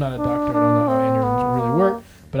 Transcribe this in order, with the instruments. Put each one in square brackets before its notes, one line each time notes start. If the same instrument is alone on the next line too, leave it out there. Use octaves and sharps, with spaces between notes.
[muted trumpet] D4
D4
C4
B3
A#3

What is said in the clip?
not a doctor. I don't know how aneurysms really work. But